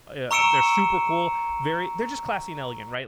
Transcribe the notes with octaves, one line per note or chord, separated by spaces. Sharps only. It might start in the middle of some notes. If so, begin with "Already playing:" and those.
A#5 C#6 E6 C#7 D7 E7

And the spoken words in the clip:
Uh, they're super cool. Very, they're just classy and elegant, right?